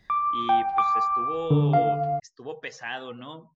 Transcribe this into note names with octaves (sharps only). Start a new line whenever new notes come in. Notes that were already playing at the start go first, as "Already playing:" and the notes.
D6
G5
D6
D3
F5